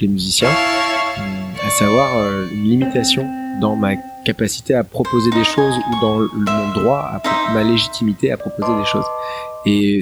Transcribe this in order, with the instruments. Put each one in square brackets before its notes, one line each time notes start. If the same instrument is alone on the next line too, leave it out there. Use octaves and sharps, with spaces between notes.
[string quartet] E4 C#5 F5 A5 C#6
[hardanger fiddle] D5 C#6
[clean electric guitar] C4
[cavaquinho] C5
D#4 D#5
G#5
C#6
E5 C6
D#4 C5 E5
[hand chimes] D5
B4 D#5 A5 C6 D6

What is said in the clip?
les musiciens, hum, à savoir une limitation dans ma capacité à proposer des choses ou dans mon droit, à ma légitimité à proposer des choses. Et